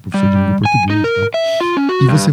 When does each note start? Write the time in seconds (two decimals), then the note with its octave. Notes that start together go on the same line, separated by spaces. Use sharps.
0.14 G3
0.65 G#5
0.90 D#4
1.04 A#4
1.34 E5
1.61 F4
1.77 C#4
1.89 F#4
2.09 G2